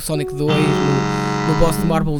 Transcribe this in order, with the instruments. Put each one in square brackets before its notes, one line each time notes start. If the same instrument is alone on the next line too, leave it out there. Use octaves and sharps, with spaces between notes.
[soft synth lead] F#4
[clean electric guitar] C#2 F#3 G4 [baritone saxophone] G#2
[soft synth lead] B5
G3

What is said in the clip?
Sonic 2, no, no boss de Marble